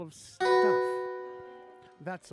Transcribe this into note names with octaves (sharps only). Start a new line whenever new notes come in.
F#4 B4